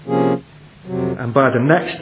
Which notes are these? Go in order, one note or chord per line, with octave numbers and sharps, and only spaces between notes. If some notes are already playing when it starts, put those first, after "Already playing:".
C3 F3 A#3 C#4 G#4
F2 C3 F#3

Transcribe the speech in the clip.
and by the next